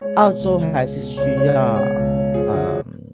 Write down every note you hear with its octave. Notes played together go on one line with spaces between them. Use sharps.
G#3 C#5
B2
C#2
C#4
G#3
B2
C#2 C#5
C#4 C#5
G#3
B2 C#5
C#2
C#4
F3 G#4
D3 F#4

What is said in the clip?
澳洲还是需要嗯